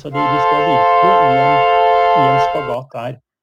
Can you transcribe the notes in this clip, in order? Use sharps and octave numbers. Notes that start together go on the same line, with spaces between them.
A4 C5 F5